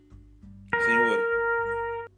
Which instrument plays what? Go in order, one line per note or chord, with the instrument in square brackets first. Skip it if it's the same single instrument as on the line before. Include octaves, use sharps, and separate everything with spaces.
[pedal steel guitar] A#4